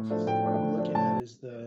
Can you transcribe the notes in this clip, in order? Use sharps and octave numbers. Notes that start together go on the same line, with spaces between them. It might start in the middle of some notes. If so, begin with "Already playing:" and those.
Already playing: A2
F3 A3 D4
A2 G5
F3 A3 D4
A2
F3 A3 D4
A2 A5